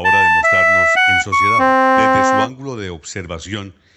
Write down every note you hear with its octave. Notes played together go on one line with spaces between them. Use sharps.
A5
E5
F#5
C#6
C4